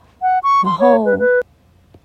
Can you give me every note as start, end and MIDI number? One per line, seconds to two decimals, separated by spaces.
0.22 0.39 78
0.43 0.64 85
0.65 0.75 84
0.80 0.96 73
1.05 1.18 71
1.19 1.39 71